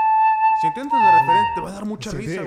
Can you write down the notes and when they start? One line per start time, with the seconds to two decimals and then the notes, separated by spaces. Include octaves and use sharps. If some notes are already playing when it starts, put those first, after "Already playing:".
Already playing: A5
0.91 A#5
1.00 A5
1.28 A#5